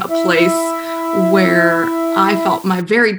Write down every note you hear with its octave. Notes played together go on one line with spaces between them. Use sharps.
E4 E5